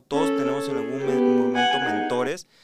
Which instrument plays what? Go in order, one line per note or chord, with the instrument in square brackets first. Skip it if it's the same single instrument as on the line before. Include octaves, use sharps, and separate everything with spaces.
[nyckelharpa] C#4 A4
G#4
B3 G4
F#5 G#5
D#4 G#4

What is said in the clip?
Todos tenemos en algún momento mentores